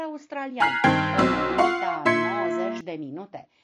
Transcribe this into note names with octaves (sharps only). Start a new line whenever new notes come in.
G#5 A#5 F6 F#6 B6 C7
G2 D#3 C4 G5 G#6 C7
B1 C4 E6
F4 F5 F#5 C#6
A#2 E5 C6 G#6 C#7